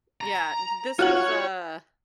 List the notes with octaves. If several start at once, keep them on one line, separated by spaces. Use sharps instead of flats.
A#5
F4 F#4 C#5 F#5